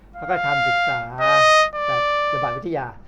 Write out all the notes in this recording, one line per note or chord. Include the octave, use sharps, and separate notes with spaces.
F5
D#5
D5